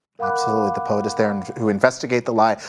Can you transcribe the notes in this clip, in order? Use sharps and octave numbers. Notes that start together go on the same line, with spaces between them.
A#4 F5 F#5 B5 D6 F#6